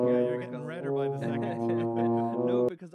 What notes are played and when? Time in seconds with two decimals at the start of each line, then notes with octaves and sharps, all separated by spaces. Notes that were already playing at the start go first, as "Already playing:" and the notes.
Already playing: B2
0.80 C#3
1.19 A#2
1.58 A#2
1.95 A#2
2.33 B2